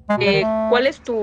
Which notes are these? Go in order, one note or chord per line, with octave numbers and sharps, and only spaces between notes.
G#3
B2
G3
D#3
A3